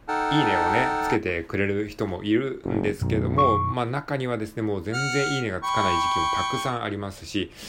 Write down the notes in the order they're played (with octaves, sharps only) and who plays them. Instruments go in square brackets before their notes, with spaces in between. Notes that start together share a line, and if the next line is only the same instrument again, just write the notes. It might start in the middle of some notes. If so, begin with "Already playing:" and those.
[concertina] D#4 A4 F#5 G5 A5 F6
[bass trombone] F#1
[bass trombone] B1 [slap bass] F#2 B2 D#3
[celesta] C#6
[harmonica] F#5 F6
G5 B5 C#6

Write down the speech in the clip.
いいねをね、つけてくれる人もいるんですけども、まあ中にはですね、もう全然いいねがつかない時期もたくさんありますし、